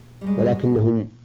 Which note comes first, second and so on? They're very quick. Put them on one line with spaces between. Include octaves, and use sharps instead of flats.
G3 F#2 G#3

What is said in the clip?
ولكنهم